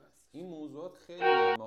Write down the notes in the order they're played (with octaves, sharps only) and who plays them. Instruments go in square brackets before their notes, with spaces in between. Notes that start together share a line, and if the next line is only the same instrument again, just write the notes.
[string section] F#4 A#4 [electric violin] G5